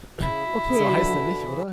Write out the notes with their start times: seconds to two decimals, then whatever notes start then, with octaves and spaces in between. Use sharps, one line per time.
0.14 B2
0.21 C#3 E4
0.41 B2
0.56 B2
0.62 C#3
0.82 B2 D3
1.42 C#3 E3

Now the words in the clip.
Okay, so heißt er nicht, oder?